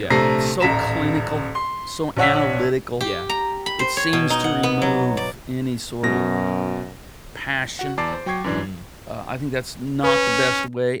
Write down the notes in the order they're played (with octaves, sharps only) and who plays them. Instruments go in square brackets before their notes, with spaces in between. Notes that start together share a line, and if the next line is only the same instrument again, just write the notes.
[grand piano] A#1 C3 A3 A#5 A#6 C7
D#1 A1 A#5 B6 E7
C6
A#1 D4 C#5 F#5 E6 B6
[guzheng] G4
A#5
B5
C5
C#5
B2
D#4
F#5
B3
F#3
D5
[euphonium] F#2 [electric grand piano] B2 A#6
[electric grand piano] F#4 F#5
E2 D5 A5 D6 A6 C7
C5
F#3 G5 C#6 G#6 C7
F#2 E3 D4
[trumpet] C#4 [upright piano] B4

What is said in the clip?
Yeah. It's so clinical, so analytical. yeah. It seems to remove any sort of passion. Uh, I think that's not the best way.